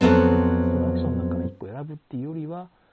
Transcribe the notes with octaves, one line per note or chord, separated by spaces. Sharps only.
F2 F#3 B3 C4